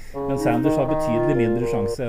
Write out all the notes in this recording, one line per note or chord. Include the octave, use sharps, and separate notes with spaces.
C#3
D#4
D#3
D#3
F4
A#2
A#2